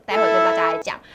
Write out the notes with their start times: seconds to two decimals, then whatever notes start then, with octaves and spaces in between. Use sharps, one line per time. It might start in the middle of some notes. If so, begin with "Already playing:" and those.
0.11 E4 A4